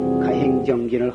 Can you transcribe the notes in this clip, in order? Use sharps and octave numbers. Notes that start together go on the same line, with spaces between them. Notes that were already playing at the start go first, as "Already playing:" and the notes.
Already playing: F2 C3 E3 G3 C4 F#4 G#4